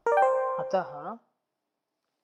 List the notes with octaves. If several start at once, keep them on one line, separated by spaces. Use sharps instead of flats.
A#4
D5
G5
C5